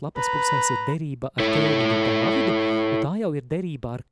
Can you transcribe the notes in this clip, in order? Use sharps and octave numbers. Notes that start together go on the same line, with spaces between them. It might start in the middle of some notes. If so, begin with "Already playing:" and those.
B4 A#5
E4 A4 C#5